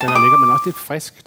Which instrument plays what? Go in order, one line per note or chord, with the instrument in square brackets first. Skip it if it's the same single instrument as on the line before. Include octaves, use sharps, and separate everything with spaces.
[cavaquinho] A5
D#6
D6